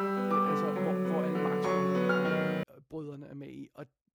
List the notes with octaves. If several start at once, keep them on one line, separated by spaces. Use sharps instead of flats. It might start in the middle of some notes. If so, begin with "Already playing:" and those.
Already playing: G3 E6
B3
D6
D3
F#3
B3
D3
F#3 C#6
B3
F6
D#3